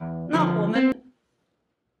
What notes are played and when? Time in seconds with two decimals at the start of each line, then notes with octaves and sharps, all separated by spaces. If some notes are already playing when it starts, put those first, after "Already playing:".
Already playing: E2
0.33 D3 F3
0.75 C4